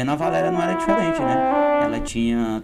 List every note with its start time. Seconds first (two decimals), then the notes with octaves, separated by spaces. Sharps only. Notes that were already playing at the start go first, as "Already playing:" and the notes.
0.21 F#4
0.54 E4
0.87 E4
1.19 C4
1.52 D4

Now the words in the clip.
a Ana Valéria não era diferente, né? Ela tinha